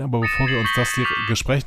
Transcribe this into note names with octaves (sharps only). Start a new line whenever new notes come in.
D#6 A6 A#6 C#7 D#7 E7
G#6 A6 C7 C#7 F#7
C#6 G6 A#6 B6 F#7 G7
D6 F6 G6 B6 D#7 F7